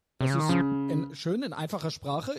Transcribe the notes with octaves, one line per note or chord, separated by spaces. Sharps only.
C3
C#3
D#3
C#3 F3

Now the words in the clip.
Das ist in, schön in einfacher Sprache.